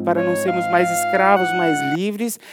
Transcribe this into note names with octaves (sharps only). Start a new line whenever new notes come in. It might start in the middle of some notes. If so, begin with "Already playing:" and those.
Already playing: G#2 F3 C4 D#4
C#5
F5
F#5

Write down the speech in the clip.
para não sermos mais escravos, mais livres.